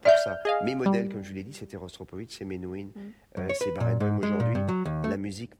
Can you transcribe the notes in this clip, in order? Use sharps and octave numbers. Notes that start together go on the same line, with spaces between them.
D5 E5 F6 G6
G#4 D#5 F5
G3
F#2
C#5
B4
A#2
G#2
G#3
A#2
G2
F#3
D#2
A3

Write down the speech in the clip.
pour ça. Mes modèles, comme je l'ai dit, c'était Rostropovitch, c'est Menuhin, euh, c'est Barenboim aujourd'hui. La musique